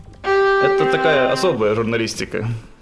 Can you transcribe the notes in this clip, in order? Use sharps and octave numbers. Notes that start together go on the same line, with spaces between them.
G4
C4